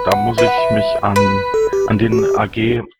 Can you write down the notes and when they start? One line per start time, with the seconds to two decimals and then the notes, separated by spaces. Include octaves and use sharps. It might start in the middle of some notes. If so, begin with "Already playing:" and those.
Already playing: B4
0.12 F#5
0.38 B4 E5
0.48 F#5
0.58 E5
1.16 B4
1.54 A4
1.73 G4
2.12 F#4
2.18 G4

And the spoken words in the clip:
Da muss ich mich an, an den AG